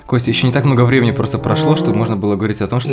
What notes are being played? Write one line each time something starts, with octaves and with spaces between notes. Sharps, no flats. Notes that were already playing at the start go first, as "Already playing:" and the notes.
F2
A#2
C#3
D#3
F3